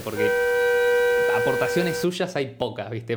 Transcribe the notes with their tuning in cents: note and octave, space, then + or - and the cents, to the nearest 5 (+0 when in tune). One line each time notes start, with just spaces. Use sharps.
B4 -35 G5 -20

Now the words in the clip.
Porque aportaciones suyas hay pocas, ¿viste?